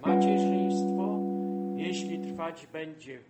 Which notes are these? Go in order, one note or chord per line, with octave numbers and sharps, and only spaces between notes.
G3 C#4 F4 B4 F#5